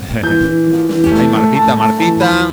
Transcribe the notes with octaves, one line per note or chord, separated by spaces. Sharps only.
E3 G6
E3
E3
E3
A3
A3
A3 A5
A3 A5
E3 A5
E3 B5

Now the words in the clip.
Ay, Martita, Martita.